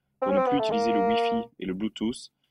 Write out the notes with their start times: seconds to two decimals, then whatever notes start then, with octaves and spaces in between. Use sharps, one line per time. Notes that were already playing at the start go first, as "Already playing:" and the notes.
0.22 C4
0.30 C#4
0.37 C4
0.46 B3
0.59 A3
0.71 A#3